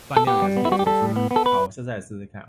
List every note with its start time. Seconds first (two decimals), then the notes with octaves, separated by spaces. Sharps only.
0.17 A4
0.27 B3 G4
0.42 G3
0.57 B3
0.65 E4
0.72 G3 F#4
0.79 G4
0.86 G3 A4
1.01 A2
1.16 B3
1.31 B3
1.36 A4
1.46 B4